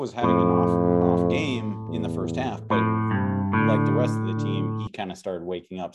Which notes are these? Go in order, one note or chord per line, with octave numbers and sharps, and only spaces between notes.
F2 A2
E2
F2 A2
G2 C3
A2 D3
D3